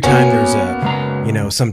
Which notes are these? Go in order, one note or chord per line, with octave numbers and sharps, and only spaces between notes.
F#2 A#3 B3 F#4 C#5 G#5
C#3 G#3 A#5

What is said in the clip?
time there's a you know some